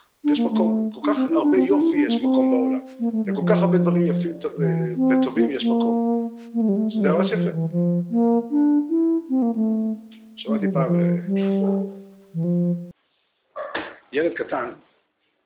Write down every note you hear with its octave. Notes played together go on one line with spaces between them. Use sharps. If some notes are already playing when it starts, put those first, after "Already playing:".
D4
A#3
A3
D4
C4
E4
D4
C4
D4
E4
D4
A#3
C4
A#3
A3
G3
F3
E3
C4
A#3
A#3
A#3
A3
G3
A3
A3
G3
F3
G3
F3
E3
F3
A#3
D4
E4
C4
A#3
A3
A3
G3
E3
F3
G3
E3
F3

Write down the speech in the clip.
יש מקום, כל כך הרבה יופי יש מקום בעולם, וכל כך הרבה דברים יפים וטובים יש מקום. שזה ממש יפה. שמעתי פעם, אה, ילד קטן,